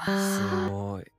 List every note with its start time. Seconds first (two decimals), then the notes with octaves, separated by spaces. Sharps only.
0.07 G3
0.52 F#4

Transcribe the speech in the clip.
すごい。